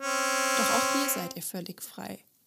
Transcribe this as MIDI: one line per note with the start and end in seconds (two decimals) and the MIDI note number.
0.01 1.32 60
0.01 1.32 61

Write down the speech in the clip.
Doch auch hier seid ihr völlig frei.